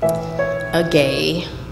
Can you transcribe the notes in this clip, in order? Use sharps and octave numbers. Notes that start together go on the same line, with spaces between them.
A2 E3 E5
C#5